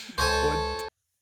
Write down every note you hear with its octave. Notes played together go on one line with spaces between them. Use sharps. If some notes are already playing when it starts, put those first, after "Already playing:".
C#2 A4 C5 C#5 G#5